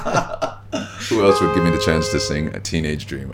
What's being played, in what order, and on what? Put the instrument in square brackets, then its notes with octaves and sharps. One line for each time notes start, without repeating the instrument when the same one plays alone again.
[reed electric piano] G#4 D#6 [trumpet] C5